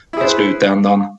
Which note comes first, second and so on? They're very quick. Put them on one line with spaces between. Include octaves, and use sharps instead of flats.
E4 G#4 C5 B4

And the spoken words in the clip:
i slutändan.